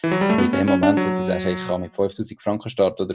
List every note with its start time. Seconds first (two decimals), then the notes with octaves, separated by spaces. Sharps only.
0.04 E3
0.11 F#3
0.21 G3
0.30 A3
0.38 B3
0.53 C#4
0.68 C#4
0.83 D4
0.97 F#3